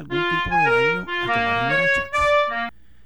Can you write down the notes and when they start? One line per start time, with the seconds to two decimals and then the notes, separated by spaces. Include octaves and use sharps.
0.11 F4
0.51 G#5
0.65 A#4
1.08 F4
1.27 A#3
1.69 C#5
2.13 D5
2.50 A#3